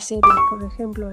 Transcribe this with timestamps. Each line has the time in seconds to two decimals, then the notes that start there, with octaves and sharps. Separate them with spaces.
0.23 D6
0.30 E6
0.37 C#6